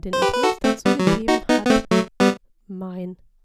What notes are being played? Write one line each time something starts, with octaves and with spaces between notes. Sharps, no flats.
C5
G4 B4
B4
F#4 A4
A3 C4
G3 B3
F#3
E3 G3
D#4 F#4
B3 D#4
B3
A3 C4
F#3 A3
G3 B3